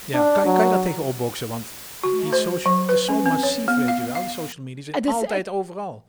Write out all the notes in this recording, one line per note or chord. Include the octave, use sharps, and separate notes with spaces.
D4
F#3
F#4
C5
F#3
B4
C#4
C4
C#5
B3
F5
F5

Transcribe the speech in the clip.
Ja, kan, kan je daar tegen opboksen? Want die, Ja. social, het is zo massief, weet je wel. Die social media zit Het is altijd overal.